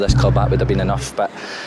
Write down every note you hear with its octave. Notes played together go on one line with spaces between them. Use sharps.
B1 C#3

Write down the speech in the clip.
this club, that would have been enough. But